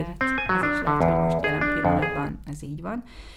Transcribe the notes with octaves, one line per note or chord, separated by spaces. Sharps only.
C4
G#5
F#3
D4
D3
E2
G#4
D4
F2
G#4